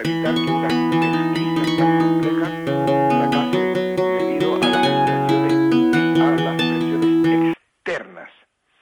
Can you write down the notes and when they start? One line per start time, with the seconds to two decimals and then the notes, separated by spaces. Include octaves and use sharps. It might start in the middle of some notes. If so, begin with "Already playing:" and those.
0.05 E3 B5
0.25 B3
0.36 C#6
0.47 E3
0.69 B3 B5
0.92 E3
1.02 A5
1.13 D#4
1.35 E3 B5
1.56 D#4
1.64 B5 C#6
1.78 E3
2.00 D#4
2.23 E3
2.45 E3
2.67 C#3
2.87 C#3
3.10 B3
3.32 B3 B5
3.53 F#3
3.75 F#3
3.97 F#3
4.20 E4
4.40 F#3
4.62 B3 G#5
4.73 F#5
4.83 C#3 G#5
5.07 C#3
5.29 E4
5.49 E4
5.71 B3
5.93 E3 F#5
6.15 E3
6.38 E3
6.59 B3 A5
6.81 E4
7.02 E4
7.24 E3